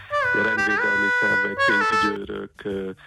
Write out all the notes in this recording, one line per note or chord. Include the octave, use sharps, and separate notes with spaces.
D5
B4
G4
G4
B4
C#5
B4
A4
A4